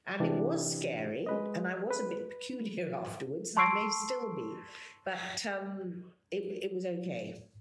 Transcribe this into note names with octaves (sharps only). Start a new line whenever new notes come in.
C3 E3 D4 G4
G#3 B4 D#5
B4
A5 C6 C#6 E6 C7 D7